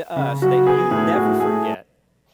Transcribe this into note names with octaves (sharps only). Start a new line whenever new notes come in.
C#3
F#3 F#4
B3 G#4
A2 G#4
A2 F#4
A3 G#4